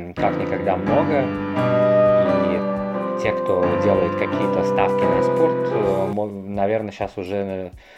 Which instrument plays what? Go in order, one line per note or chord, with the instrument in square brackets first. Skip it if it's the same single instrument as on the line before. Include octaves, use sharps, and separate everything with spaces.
[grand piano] F2 D3 F3 B3 D#4
G2 D3 G#3 B3 D4
[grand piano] B2 G3 D4 [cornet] D#5
[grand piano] B2 G3 D4 G4 [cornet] D5
[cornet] D5
[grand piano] F3 C4 G4 [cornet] C5
[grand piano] G2 D3 F3 B3 D4
[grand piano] C3 G3 D4 [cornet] B4
[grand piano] C3 F3 G#3 C4 D#4
[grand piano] C3 F3 C4 G4 [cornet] G#4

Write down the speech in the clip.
как никогда много. И те, кто делает какие-то ставки на спорт, э, наверное, сейчас уже